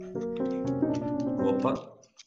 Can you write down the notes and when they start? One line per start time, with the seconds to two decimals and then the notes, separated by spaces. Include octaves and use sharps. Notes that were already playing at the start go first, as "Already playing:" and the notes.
Already playing: F#3
0.15 F#3 A#3
0.39 F#3 C4
0.64 C3 C#4
0.82 D#4
0.89 A#2 D4
1.01 D4
1.14 A#2 C#4
1.26 C4
1.38 G3 C4